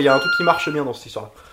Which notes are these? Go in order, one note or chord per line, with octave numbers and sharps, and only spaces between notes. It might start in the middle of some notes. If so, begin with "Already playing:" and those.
F6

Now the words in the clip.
Il y a un truc qui marche bien dans cette histoire.